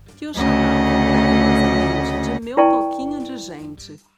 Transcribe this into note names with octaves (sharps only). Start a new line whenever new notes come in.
D2 C#3 A3 D#5 F#5
E4 B4 D5 G5 A5 C#6